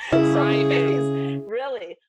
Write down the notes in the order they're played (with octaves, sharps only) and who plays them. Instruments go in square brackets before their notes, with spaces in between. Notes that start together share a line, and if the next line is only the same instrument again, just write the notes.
[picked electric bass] C#3 [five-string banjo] E4 [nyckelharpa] G#4